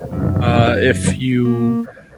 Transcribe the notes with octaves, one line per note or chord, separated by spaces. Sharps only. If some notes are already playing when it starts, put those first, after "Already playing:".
F#2
A#3